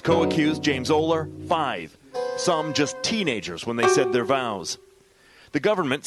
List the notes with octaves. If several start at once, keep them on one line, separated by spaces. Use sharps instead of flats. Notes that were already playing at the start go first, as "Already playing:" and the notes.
F#2 D3 F#3 B3 D#4
B3 G#4 B4 C5
F#4 G4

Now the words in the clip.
co accused, James Oler, five. Some just teenagers when they said their vows. The government